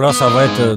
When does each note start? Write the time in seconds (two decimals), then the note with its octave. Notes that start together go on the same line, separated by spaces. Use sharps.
0.10 B3
0.27 D#4
0.45 G#2 G#3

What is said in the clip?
là, ça va être euh,